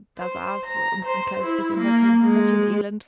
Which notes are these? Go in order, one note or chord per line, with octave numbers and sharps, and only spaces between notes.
C5
A#5
C5
E4
A#3
G#3